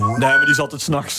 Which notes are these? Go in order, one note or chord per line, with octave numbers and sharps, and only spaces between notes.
C#6
F5
G6
A#5
F#6